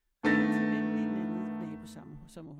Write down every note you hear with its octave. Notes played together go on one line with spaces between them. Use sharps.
G2 D#3 A3 B3 A6 A#6